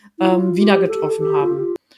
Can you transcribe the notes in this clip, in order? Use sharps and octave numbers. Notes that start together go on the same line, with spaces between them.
E4
F4
G4
A4
G4
F4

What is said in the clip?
ähm, wieder getroffen haben.